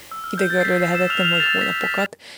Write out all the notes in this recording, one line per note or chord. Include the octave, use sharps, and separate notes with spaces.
E6
F6
G6
A6
C7
B6
C7
E6 E7
F6 F7
F6 F7
A6
B6
B6